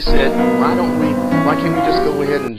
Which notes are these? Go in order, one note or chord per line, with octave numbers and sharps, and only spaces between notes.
B1 A#3
B1
A#3
B1 B3
A#2
G2
G#1
G2 C4
G#1
E3 C#4
E2
E2 E4
F4
E2
F#4
G1 G4
G2
G#4